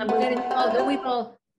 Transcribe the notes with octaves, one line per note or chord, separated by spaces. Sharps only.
B3
A3
B3
C4
E4
F4
G4